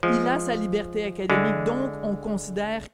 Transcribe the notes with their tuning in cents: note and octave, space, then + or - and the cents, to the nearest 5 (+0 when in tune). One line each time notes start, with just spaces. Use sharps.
F3 +0 G#3 +5
D3 -15 G#3 -10 E4 +0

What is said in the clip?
il a sa liberté académique, donc on considère